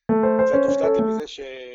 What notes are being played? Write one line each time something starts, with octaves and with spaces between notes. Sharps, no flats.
A3
C5
C5
C#4
C#4
A4
A3